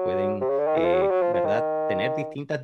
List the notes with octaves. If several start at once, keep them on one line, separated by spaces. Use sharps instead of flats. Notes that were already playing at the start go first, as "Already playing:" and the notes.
Already playing: F#3
C3
C#3
D3
D#3
E3
F3
F#3
G3
F#3
F3
F3
D#3